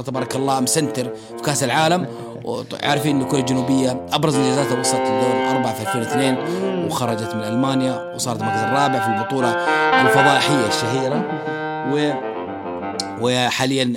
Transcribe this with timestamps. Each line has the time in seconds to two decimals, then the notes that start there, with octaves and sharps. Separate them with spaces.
0.15 A#2
0.25 A2
1.27 A#2
2.79 A2
3.05 F2
4.32 A2
4.57 A#2
4.83 C3
5.85 G3
5.98 D#3
6.10 D3
6.23 C3
6.36 A#2
6.60 C3
7.03 F3
7.21 F3
8.39 G3
9.41 F3
9.66 D#3
9.92 C4
10.04 A3
10.17 G3
10.42 F3
10.68 D#3
10.94 C3
11.11 D3
11.28 D#3
11.45 D#3
11.96 D3
12.08 C3
12.21 A2
12.33 F2
12.46 G2
12.63 F2
12.81 G2
12.92 A2
12.97 G2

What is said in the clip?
الله تبارك الله مسنتر في كأس العالم. وعارفين انه كوريا الجنوبية أبرز انجازاتها وصلت لدور الأربعة في 2002 وخرجت من ألمانيا وصارت المركز الرابع في البطولة الفضائحيه الشهيرة. و وحاليا